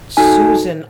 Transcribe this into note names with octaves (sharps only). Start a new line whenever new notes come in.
D#4 F#4 A4 G#5